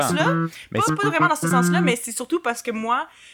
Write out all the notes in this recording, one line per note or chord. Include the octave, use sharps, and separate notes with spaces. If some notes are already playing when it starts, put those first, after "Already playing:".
F3
D#3
E3
D#3
D3
D#3
E3
F3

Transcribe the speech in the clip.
sens-là. Mais Pas, pas vraiment dans ce sens-là, mais c'est surtout parce que moi